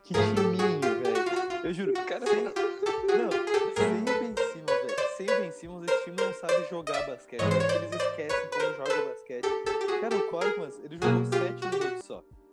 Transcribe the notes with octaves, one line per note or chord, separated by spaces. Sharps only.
G#2 F3 A3 G#4 A#4
G4 A4
F#4 G#4
F4 G4
G4
F#4
F4
F#4
F4
F#4
F#4 G#4
F4 G4
G4 A4
F#4 G#4
F4 G4
G#4
G4 A4
A2 F#3 A3 G#4 A#4
A4 B4
A#4 C5
B4 C#5
C#5
C5 D5
B4 C#5
A#4 C5
A#4 C5
C5 D5
D#5
D5 E5
G#2 E3 G#3 C#5 D#5
C5
C#5
C5 D5
D#5
C5 D5
B4 C#5
B4
A#4 C5
C5
A4 B4
G4 A4
G4 A4
G4
F#4 G#4
G4 A4
G#4 A#4
B2 F#3 A#3 F#4 G#4
F4 G4
F#4
G4
F#4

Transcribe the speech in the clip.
Que timinho, velho. Eu juro. cara sem... Não, sem o Ben Simmons, velho. Sem o Ben Simmons, esse time não sabe jogar basquete. Eu acho que eles esquecem como joga basquete. Cara, o Korkmaz, ele jogou 7 minutos só.